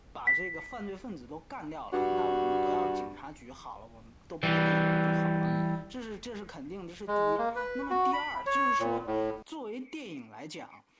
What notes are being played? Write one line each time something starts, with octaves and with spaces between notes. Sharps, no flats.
B6
G2 F#4
E3 G3
G#3
A#3
B4
F#4
B5
C#5
A#2
A2